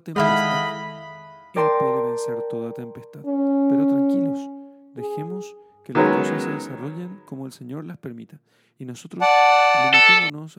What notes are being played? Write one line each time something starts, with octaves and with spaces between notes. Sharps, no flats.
D#3 G#3 E4 A4 D#5 F5 F#5 B5
A#4 D5 G5 A5 C6
C#4
G#4
D#3 F#3 G#3 B3 C#4 C#5
D5 F#5 A5
A4